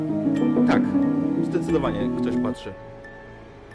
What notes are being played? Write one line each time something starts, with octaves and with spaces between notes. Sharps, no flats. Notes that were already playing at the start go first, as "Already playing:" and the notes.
Already playing: D#3
G#2 D#4
D#3 C#4
D#3 B3
D#3 B3
C#4
G2 B3
G2
C#4
D#3
C#4
D#3
E3
E3
E3
E3
B2
B2
B2